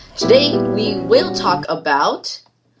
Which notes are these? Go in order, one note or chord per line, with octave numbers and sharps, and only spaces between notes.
A#2 G3 B3 E4 G4
A#2 G3 B3 E4 G4
G3 C#4 F#4
G3 C#4 F#4
D3